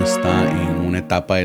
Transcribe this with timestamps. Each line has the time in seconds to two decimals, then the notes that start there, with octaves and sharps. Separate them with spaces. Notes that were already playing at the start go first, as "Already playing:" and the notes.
Already playing: F#3 A#3 C#5
0.28 D#3 A#3 C#4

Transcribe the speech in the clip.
está en una etapa de